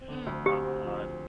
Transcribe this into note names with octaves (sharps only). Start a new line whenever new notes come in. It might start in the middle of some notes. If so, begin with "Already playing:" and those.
Already playing: C4
D3
D2
C4 G4
C4
F3